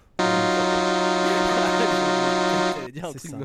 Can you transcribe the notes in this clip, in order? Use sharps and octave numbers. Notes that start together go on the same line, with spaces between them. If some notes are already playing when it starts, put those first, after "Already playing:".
F#3 D#4 F4